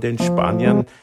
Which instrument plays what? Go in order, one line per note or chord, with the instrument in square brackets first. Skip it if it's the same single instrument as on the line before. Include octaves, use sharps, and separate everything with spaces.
[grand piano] F3
G#3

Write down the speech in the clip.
den Spaniern